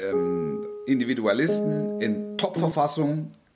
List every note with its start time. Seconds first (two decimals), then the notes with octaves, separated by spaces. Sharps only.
0.12 G#4
1.48 G#3
2.56 E3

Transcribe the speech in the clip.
ähm, Individualisten in Top-Verfassung